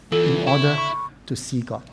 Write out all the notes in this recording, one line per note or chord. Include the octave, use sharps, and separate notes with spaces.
E2 E3 F4 A4
E4 C#6
B5 C#6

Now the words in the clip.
in order to see God.